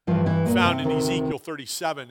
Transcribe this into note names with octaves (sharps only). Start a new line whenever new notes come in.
G2 E3 F3 F4
E3 E4
A#2 A#3
C3 C4
D2 C3 D#3